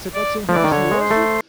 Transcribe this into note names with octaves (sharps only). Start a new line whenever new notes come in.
D5
F3
E3 D5
D#3
D3 C#5
G#3
C5
A3